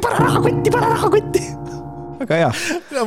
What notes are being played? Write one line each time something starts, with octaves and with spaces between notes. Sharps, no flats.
C#2 A#2 D3